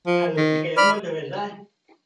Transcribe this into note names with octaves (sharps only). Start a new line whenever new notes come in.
F3
D#3
D5 B5 F6